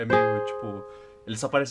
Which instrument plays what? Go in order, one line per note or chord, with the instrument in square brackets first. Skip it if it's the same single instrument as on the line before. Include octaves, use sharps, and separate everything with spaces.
[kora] G#4 C5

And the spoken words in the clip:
é meio, tipo... Ele só aparece